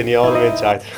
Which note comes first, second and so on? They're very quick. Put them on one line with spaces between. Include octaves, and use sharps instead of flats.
E4 D#4 C5 D#5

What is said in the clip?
Genialer Entscheid.